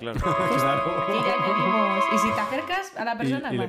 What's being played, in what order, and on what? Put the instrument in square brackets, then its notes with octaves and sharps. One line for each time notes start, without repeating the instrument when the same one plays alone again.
[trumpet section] E4 C#5 C6 D#6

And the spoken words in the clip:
claro. Justo. Claro. Aquí ya añadimos. Y si te acercas a la Y, persona, y le más.